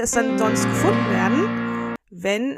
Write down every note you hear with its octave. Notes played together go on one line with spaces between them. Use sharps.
C4 C5
G3
A#1
A#2
A#1 A#4 D5
A#3 A#4